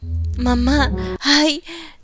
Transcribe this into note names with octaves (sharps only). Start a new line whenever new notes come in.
E2
C2
G#2
F#3